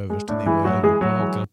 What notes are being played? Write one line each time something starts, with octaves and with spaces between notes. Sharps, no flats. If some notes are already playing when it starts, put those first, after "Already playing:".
G#3
A2 D4
E3 G#3 E4
A2 F#3 F#4
E3 G#3 G#4
A2 F#3 F#4
E3 G#3